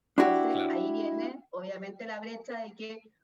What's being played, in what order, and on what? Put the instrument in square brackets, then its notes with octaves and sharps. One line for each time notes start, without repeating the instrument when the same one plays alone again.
[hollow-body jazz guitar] D4 E4 F#4 G4